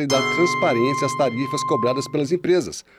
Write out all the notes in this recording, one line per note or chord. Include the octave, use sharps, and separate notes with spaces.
B2 D3 G#4 E5 C6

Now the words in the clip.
e dar transparência às tarifas cobradas pelas empresas.